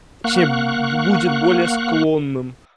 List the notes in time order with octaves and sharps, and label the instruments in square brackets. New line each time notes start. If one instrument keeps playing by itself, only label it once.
[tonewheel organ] A#3 F5 F#5 C#6 F#6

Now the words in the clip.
точнее, будет более склонным